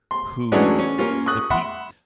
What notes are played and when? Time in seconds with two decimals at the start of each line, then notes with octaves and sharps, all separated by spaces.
0.11 C6
0.52 E3 F#3 G#3 A3 C#4 D4
0.79 C#4
0.98 A#3 C#4 F4
1.26 C#6 D#6 F#6
1.50 E5 F#5 B5 C6